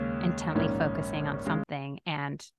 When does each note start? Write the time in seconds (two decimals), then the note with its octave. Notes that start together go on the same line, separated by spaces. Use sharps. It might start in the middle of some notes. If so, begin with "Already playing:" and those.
Already playing: D#2 C#3 G#3 C#4
0.55 A#1 G#2 D#3 A#3 C#4
1.46 C#3 G#3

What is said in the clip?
intently focusing on something and